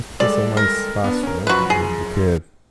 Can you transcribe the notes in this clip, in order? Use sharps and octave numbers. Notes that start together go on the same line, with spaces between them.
G3 G#3 A4 D5
A#4
B3 D4
C#4 A#4
F#2 F3 F#4 B4
G#4